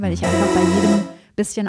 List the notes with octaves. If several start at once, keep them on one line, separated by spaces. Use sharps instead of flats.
F#2 F3 E4 B5 E6 A#6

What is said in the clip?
weil ich Mhm. einfach bei jedem bisschen